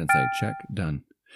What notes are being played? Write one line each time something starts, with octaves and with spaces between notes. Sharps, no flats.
G5 F6 A6 D7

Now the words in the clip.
and say, check, done.